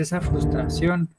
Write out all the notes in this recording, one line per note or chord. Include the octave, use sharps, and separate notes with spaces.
A#1 D#2 D3